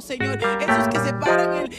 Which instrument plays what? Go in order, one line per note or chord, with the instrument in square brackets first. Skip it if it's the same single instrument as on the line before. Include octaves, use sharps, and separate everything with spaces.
[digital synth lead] G#2 [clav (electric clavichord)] F#4
[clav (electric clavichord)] G3 F5 [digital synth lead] A#4
[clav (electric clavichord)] A2 A3 G4 [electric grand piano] A#3 C#5 G5
[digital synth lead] A#2 [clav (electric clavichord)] G3
[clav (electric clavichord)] F3 D5 [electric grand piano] F4 C5 D#5 [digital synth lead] G4